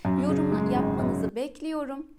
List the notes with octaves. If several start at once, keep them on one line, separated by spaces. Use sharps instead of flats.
F#2
C#3
G#3
G#1
F#2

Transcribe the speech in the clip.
yorumla yapmanızı bekliyorum.